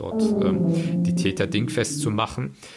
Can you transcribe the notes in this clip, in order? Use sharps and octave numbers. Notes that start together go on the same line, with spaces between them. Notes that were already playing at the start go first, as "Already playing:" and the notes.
A3
G#3
G3
F#3
F3
E3
F3
F3
F#3
E3
D#3
D3
D#3